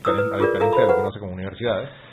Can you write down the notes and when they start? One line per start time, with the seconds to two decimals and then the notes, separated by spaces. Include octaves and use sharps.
0.05 E4 B4 D#6 E6
0.18 B4
0.40 F4 G#4 A#4 D5
0.60 A4 A#4 E5 F5 A#5
0.73 C5 B5
0.89 B4 F#5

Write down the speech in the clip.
a diferencia de lo que uno hace con universidades.